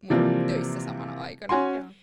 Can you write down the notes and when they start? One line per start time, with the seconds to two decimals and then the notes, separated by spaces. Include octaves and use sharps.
0.10 C3 E3 F3 G3 A#3 C4
1.49 C#4 F#4 G#5 C6